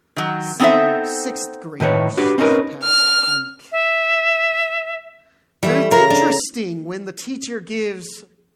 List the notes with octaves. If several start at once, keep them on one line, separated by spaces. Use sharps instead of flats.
D#3 F#3
B3 C4 D#4 A4 C5 E5
A2 D#3 B4 C#5
D4 F#4 G4 B4
C4 C#4 D#4 F4 A#4 B4
F6
E5
E3 G3 A3 E5
C#3 E4 A#4 A#5
D4